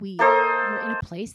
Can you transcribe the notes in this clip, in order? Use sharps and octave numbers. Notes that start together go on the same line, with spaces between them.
A#3 A4 C5 D#5